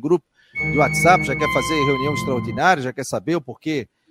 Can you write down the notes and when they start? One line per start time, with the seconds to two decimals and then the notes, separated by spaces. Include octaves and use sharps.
0.55 C#2 D#3 C#7
1.39 B1 F3 C6
1.99 C2 F2 A2